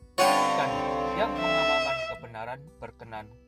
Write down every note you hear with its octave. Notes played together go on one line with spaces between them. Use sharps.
G2 D3 C4 C#4 F4 C#5 F#5 G5
E5